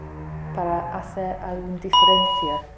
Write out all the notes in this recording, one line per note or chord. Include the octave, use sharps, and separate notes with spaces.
B5